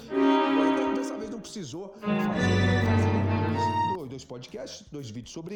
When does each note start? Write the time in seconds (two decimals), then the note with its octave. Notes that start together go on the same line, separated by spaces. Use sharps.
0.10 C#4 D#4 E4 G4
2.03 D#3 F#3 G#3
2.35 G1 F#3 B3 D5 A6 B6
2.83 G2 A#2 D#3 G3 A3
3.23 A#2 D#3 A3
3.56 A#5